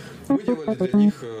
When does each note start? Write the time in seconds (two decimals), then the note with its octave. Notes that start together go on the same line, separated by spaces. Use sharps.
0.30 C#4
0.48 B3
0.68 A3
0.80 F#3
0.94 G#3